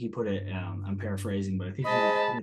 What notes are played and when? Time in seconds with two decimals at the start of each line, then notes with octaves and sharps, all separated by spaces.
0.23 G2
1.84 G#3 C5 D#5 A5 B5